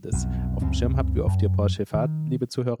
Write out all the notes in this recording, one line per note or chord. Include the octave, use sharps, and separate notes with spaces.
B1 F2
C#2 F#2 C#3 C4
F#2
D#3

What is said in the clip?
das auf dem Schirm habt, wie oft ihr Porsche fahrt, liebe Zuhörer,